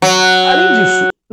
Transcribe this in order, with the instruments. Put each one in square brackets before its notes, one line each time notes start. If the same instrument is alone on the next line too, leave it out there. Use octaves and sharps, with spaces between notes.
[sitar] F#3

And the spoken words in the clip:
Além disso,